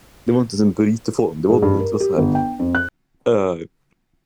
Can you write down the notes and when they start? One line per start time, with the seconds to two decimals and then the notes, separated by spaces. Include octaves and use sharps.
1.50 G#2
1.63 G2
1.80 A#4
2.00 G4
2.18 G1
2.35 G5
2.59 F2
2.75 F#6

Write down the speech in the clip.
Det var inte ens en burritoform. Det var, det var så här. eh,